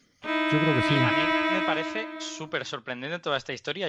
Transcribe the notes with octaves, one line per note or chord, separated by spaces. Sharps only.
D#4 E4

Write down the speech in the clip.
Yo creo que sí. a mí me parece súper sorprendente toda esta historia.